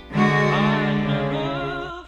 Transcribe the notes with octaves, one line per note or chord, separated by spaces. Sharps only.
D3 G#3 F#4
C#3